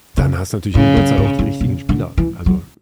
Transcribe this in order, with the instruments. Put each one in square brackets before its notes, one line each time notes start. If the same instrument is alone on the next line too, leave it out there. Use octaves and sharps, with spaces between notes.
[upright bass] C#3
[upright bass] A2 [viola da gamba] C#3
[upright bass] F#2
G#2
A2
B2
D3
E3
F#3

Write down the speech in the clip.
dann hast du natürlich in Überzahl auch die richtigen Spieler. Also